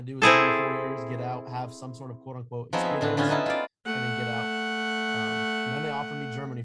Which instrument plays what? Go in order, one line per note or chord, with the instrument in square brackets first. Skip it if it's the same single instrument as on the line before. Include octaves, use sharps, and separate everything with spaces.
[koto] C4 E4 G#4 A4
[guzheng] F3 B3 C4 D#4 G#4 C#5
E5
A2 D3 D4
D3 B3 C#4 F4 G#5
C#4 D#4 E4 A5
F4 D5
[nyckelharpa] A3 F#5